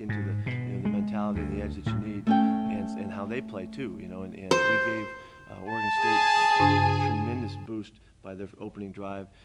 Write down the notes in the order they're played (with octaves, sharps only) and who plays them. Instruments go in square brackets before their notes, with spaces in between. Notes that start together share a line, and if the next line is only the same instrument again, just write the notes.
[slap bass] G#2
B2
G#3
D2
A2
[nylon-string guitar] A3 C#4 G5
[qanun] C5
[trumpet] A5
[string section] G#4 G#5
[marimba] G2 C#3 D4